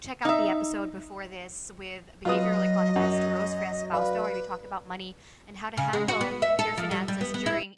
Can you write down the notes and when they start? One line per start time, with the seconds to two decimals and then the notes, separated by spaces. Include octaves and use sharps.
0.25 D#4 E5
2.25 F#3 F4 B4 D#5 D#6
2.96 F#2 F#5
3.93 B4 D5 F5 B5
5.77 C#3
5.93 G#3
6.08 F#4
6.21 B3
6.42 E5
6.59 A4
6.78 F3
6.91 G3
7.08 G3
7.21 B3
7.34 B3
7.46 E4